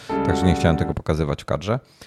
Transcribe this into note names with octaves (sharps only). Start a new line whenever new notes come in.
C#2 C#3 G3 A4
F#4
F#4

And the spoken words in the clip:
Także nie chciałem tego pokazywać w kadrze.